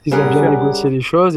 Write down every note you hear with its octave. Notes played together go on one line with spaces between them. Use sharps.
G3 C#4 G#4 A#4 F#5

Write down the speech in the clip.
qu'ils ont bien, négocié les choses?